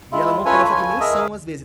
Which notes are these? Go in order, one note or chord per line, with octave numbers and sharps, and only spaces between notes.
G#3 E4 F4
C#4 F4 A4 B4 C#5 G#5
G#5
G#4 A#4 D#5 E5